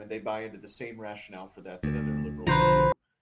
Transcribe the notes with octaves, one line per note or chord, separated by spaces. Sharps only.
D2
B1 D3 F3 B4 C5 A#5